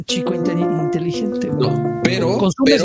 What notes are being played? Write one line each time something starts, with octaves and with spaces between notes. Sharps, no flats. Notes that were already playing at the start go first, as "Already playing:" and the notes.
B3
F3
D4
F4
F4
F4
B3
B3
D3
F4
F4
B2
B2